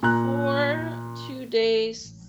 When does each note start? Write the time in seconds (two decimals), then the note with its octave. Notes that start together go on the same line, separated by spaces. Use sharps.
0.03 A#2 A#5 F#6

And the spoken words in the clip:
for today's